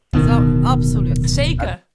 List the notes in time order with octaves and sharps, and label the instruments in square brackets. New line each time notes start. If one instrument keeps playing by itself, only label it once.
[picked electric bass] D1 B2 D#3